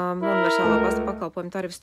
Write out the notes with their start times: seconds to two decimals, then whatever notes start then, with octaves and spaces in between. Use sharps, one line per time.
0.22 E4 A#4
0.64 C#2 A3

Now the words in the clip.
universālā pasta pakalpojuma tarifus.